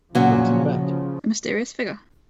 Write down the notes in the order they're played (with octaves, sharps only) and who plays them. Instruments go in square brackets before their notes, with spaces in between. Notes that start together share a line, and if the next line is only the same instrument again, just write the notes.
[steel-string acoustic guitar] A#2 F#3 C#4 F#4 [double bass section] C#3 F3